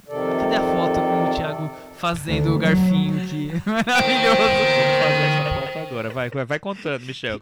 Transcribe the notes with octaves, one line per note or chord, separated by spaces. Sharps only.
F2 C3 D#3 A4 D5
D2
F#3
E2 A#3 A#4 C5 G5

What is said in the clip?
cadê a foto com o Thiago fazendo o garfinho aqui? Maravilhoso. Vamos fazer essa foto agora. Vai, vai, contando, Michel.